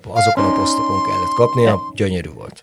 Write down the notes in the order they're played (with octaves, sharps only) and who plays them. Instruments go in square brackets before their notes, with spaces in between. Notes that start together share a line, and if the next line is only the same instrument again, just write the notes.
[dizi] F5
[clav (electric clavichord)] C#4 D#4 [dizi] C6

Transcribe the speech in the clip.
azokon a posztokon kellett kapnia, gyönyörű volt.